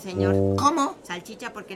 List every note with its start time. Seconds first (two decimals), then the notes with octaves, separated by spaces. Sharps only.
0.16 G2